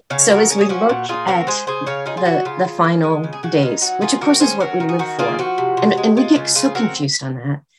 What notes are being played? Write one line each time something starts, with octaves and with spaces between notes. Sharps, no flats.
C#3 C#5 F5
C#3 F#4 A#4
C#4
G#4
F3 F#4
A#2
A#2 F4 G#4
C4 F#4 A#4
G#3 G#4 C5
C#3 G#4 C5
C#3 C#5 F5
D#4 F4 G#4
F4
F#3 F#4
C#3 F4
C#3
A#3
G#3
C#3
G#4
C#3 F#4
D#4 F4
F#3 F#4
D#3 F4 G#4
D#3 F#4 A#4
C#4 G#4 C5
F#3 F#4 A#4
D#3
G#4
D#3 F#4
A#3 F4 G#4
F3 F#4
C3
C3
G#3
G#3 F4
C#3
C#3 F4 G#4
C4 F#4 A#4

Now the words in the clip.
so as we look at the the final days which of course is what we live for. And and we get so confused on that.